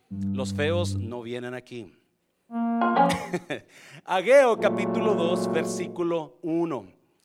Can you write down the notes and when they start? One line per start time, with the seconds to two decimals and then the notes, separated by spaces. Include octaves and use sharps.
0.11 G2
2.52 A#3
2.81 F4
2.96 F3 A#3 C#4 G#5
4.56 A#2 F#3 G#3 A3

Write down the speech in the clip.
Los feos no vienen aquí. Ageo capítulo 2, versículo 1